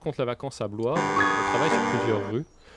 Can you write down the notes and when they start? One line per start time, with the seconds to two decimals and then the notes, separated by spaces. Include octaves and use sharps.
0.96 G#1 G2
1.16 C#6 D#6 G#6
1.47 G#5
1.71 B2 G3 A#3